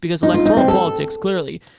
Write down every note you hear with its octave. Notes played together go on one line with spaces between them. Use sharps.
D#4
F4
D#4
C4
A4